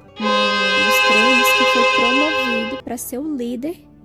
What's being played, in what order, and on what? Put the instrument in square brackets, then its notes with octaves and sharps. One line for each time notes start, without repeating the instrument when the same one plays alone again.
[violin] G#4 C5